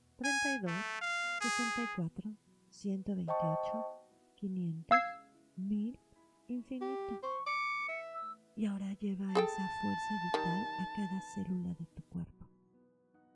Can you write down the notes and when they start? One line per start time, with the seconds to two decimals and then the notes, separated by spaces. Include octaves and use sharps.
0.24 G#5
0.67 A3
1.01 F5
1.41 G#4
3.28 C5 D#5 G5 A5 C#6
4.91 F5 E6 G#6 C7
6.81 G4
7.23 C5 C#6
7.47 D6 C#7
7.89 E5
8.14 E6
9.35 G#4 A4 G5 A5
10.34 D#3 G3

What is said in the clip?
32, 64, 128, 500, 1000, infinito. Y ahora lleva esa fuerza vital a cada célula de tu cuerpo,